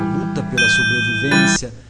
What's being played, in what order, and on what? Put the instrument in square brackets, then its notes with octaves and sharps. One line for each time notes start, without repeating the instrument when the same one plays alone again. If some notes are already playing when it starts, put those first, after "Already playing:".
Already playing: [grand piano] E3 G3
[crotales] G6 D#7 G7
[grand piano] E3 G3 [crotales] F#6 A6 D#7